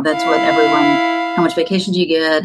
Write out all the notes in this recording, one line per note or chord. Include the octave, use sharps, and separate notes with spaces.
E4 F5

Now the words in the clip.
That's what everyone, how much vacation do you get?